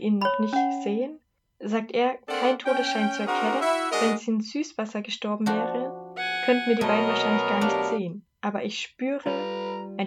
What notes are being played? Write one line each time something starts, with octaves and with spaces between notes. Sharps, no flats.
C#5 B5
C#4 F#5
A#3 C4 D4 A4 D5 F#5
C#4 G5
C4 D4 F#4 G#4 A#4
E4 F#4 E5
G#3 D4 F#4 A#4 D5 D#5
F3 D4 F#4
F#5 G#5
B2 F#3 A3 A#4 D#5
D4 G4 F5
G3 F4 B4 A#5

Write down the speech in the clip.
ihn noch nicht sehen, sagt er, kein Todesschein zu erkennen. Wenn sie in Süßwasser gestorben wäre, könnten wir die beiden wahrscheinlich gar nicht sehen. Aber ich spüre ein